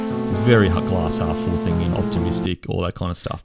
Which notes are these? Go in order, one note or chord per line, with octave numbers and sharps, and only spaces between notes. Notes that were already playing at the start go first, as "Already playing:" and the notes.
Already playing: A3 C4
B2
G#3
G#3
B2
F4
F4
F4
B1 G#3
F3
A2 G#3
A2 F3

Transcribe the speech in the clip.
it's very glass half full thing and optimistic, all that kind of stuff.